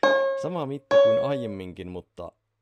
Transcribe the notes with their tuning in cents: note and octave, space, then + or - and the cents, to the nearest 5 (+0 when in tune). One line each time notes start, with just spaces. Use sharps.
C#5 -40
C#5 +10